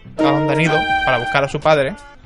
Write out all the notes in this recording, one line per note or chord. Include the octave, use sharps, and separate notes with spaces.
D#4 A#4
G5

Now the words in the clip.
a dónde han ido, para buscar a su padre,